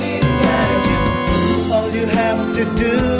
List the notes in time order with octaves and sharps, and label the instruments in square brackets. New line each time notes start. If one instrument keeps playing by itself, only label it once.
[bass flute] B3 [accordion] C#5 C6 C#6